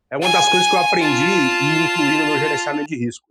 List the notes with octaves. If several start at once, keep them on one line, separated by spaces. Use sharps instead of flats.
G#5
F4 A5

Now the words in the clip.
É uma das coisas que eu aprendi e incluí no meu gerenciamento de risco.